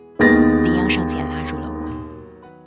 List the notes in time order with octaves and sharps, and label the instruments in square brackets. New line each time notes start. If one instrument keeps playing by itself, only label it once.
[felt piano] D#2 G#3 B3 A6 A#6